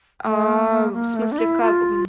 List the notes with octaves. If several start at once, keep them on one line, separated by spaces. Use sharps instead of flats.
A3
A#3
A#3
A#3
A3
D4
E4
F4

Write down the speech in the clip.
А, в смысле, как?